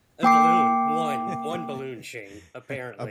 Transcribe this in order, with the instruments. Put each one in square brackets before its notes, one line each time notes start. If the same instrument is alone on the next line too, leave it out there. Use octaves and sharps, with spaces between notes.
[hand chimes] A#3 G5 D6 C7